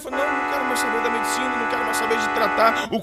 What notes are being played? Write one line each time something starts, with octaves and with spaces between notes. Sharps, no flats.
D4 F#4 G#4 B4 E5